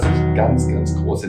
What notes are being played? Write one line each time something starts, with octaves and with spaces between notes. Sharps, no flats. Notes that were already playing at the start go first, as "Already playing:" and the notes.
E2 B2 D#3 F#3